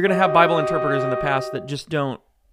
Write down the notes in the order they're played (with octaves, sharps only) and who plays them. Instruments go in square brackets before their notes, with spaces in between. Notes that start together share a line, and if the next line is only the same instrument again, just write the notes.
[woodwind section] F#4 G4 D#5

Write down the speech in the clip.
gonna have Bible interpreters in the past that just don't